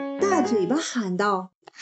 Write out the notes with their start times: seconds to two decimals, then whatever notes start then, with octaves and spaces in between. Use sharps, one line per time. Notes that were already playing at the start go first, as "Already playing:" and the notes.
Already playing: C#4
0.19 G#2
0.31 F#4
0.44 G#4